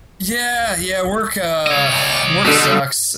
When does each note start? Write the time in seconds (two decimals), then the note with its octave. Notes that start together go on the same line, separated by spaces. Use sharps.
1.67 C#5 D#5
2.45 B2 D3 G3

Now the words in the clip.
Yeah, yeah. Work, uh, work sucks.